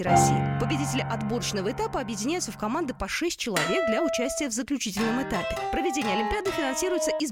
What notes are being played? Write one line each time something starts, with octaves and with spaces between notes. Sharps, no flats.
C#2 F#2 F5 G5
E5
D3 D#3 G3
C5 E5
G4
G#3 A3
D#4 E4